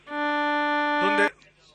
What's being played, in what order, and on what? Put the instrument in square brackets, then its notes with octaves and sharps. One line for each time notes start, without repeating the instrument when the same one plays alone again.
[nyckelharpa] D4